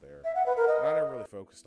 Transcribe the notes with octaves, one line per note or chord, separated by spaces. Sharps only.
E5
F#5
B4
A#4
D#5